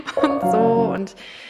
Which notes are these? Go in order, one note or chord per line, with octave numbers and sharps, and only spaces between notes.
C#5
D5
F#3 F5
C#3
F#3